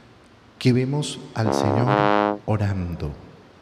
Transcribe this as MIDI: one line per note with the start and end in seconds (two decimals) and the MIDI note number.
1.45 1.82 37
1.86 2.31 44